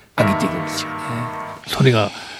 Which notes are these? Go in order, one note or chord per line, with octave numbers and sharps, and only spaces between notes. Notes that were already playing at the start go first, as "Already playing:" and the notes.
G#1 G2 D#3 A#3 A#4 E5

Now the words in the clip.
揚げていくんですよね。それが